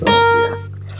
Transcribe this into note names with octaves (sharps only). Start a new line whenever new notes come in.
A#4